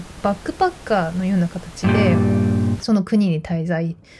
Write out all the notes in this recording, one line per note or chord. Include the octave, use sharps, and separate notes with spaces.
G2 A#2 G3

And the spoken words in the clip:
バックパッカーのような形でその国に滞在